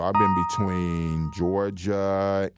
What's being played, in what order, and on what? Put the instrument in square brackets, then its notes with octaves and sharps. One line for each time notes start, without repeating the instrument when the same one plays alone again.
[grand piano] A#5 [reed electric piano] D#6